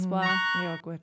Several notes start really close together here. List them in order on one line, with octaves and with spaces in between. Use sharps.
A#5 C#6 F#6